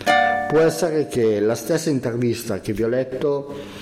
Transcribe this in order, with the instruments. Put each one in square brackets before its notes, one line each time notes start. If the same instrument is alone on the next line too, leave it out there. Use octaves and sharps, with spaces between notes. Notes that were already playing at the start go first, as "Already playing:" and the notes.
[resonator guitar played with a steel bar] A#3 D5 F5 F#5